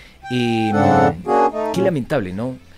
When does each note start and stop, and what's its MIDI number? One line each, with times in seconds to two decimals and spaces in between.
0.24 0.71 79
0.73 1.08 44
0.73 1.08 49
0.73 1.08 60
0.73 1.08 62
0.73 1.08 69
0.73 1.08 78
1.27 1.46 58
1.27 1.46 61
1.27 1.46 62
1.27 1.46 66
1.27 1.46 68
1.52 1.72 57
1.52 1.72 63
1.74 1.86 46
1.74 1.86 61